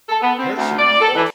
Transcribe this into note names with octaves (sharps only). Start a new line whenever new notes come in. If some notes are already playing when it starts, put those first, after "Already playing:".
A4
B3
C4
D2
D5
A4
E3